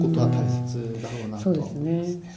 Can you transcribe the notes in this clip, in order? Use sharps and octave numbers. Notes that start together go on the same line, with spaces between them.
B2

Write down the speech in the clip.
ことは大切だろうなとはそうですね。